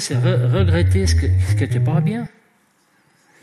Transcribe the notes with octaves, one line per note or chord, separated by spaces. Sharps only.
B2
B2
F#2
F#2
E2
F#2
G#2
B2
D#3